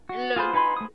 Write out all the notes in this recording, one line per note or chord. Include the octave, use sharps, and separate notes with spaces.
F#4
F4 G#4 B4 C5
D#4 B4 G#5 B5 C6
A3 D#6